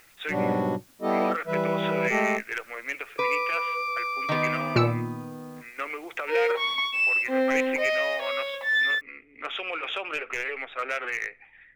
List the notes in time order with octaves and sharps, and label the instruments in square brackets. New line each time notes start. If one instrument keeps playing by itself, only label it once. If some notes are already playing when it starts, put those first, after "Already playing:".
[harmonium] G#2 B2 F#3 G3 D4 F#4
G3 B3 E4 G4 A4 D#5
E3 G3 B4 E5
G#3 A3 G4 A4
[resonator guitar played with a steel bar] B4 [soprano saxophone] D6
[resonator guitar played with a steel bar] D#3 B3
[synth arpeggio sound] A#2 E6 C#7
[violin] A#4
C#6
E7
C4
D#5
C#5
A6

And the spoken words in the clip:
soy muy respetuoso de, los movimientos feministas, al punto que no, no me gusta hablar, porque me parece que no, no, no, somos los hombres los que debemos hablar de,